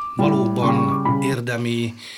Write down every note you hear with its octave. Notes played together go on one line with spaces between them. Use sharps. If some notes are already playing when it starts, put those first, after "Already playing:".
Already playing: D6
A2 G3
C#3 G3 C#6
C#6
C#6
D6
C#3 G3 B5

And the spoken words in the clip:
valóban érdemi